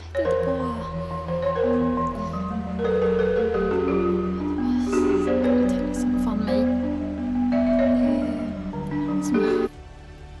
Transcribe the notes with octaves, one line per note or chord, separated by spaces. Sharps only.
C#5
E3 A#4 C5
E3
E3
E3
E3
E3
E3 C5
E3 C#5
A#4 C5
B3
E3
E3
G#3
F#3
A3
F#3
A#4
F#3 A4 B4
F#3 G#4 A#4
F#3 A4 B4
A3 G#4 A#4
F#3 G4 A4
C#4 F#4 G#4
F#3 F4 G4
F#3
F#3
D4
B3
B3
G4
D4 F#4 G#4
G4
F#3 F#4 G#4
B3 C5 D5
B3 B4 C#5
F#3
D4
B3
F#3
F#3
B3 C5 D5
G3
D4
G3
B3
B3
B3 D5 E5
B3 E5
C#5 D#5
B3
D4
G3
G3
F#3
D3
D4
F#3
D4
G4 A4
A#3 F#4 G#4